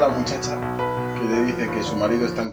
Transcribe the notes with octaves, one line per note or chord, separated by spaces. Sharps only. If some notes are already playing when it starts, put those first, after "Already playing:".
Already playing: D#2
B1
B2
B2
B1
B1 B4
B2
B2
B1
F3
D#2
D3
D#2
F3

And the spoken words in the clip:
la muchacha que le dice que su marido está en